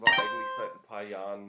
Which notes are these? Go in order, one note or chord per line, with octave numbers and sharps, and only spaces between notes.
A#5
G5
C5